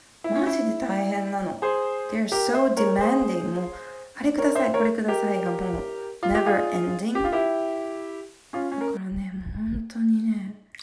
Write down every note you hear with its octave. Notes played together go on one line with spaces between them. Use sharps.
E4
C#4
E4
G#4 C5
G4 A#4
C5 E5
A#4 C#5
G#4 C5
A#4 C#5
C5 E5
A#4 C#5
G4 A#4
F4
G4
F4 G#4
G4
F4
E4 G4
C#4 F4
C#4
A#4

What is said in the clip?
マジで大変なの。They're so demanding. もう、あれください、これくださいがもう、never ending. だからね、もう本当にね、